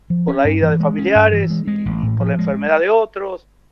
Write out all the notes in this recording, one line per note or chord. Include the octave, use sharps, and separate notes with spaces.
F3
C#4
G2
E3
G#3
C#4
G2
E3
G#3
G#3
A1
A2
F3
G#3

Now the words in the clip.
por la ida de familiares y, por la enfermedad de otros.